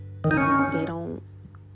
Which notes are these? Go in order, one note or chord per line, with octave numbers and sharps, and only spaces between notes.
D#3
D#4
C#4